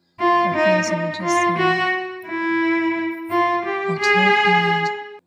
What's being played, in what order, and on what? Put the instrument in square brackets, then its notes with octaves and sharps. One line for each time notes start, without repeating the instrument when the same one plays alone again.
[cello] F4
D#4
D#4
F4
F#4
E4
F4
G4
G#4